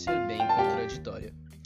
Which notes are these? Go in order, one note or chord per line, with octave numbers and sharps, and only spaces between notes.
F4 F5
G5
A5
G4 G5